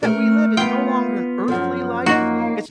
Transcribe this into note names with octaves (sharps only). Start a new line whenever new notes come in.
A3 A#4
B3 F4 G5
F#2 F3 A4 F#5
A#3 D#4 F#4 D#5